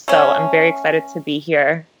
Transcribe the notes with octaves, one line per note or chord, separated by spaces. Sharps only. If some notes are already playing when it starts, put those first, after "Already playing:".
A3 C#4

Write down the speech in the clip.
So I'm very excited to be here,